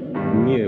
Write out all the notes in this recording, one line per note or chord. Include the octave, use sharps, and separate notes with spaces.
G2 D#3 G3